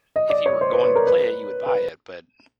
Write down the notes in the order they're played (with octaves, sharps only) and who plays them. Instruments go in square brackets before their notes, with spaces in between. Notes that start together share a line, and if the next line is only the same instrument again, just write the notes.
[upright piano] D#5
D5
C#5
C5
B4
B4
A#4
B4
B4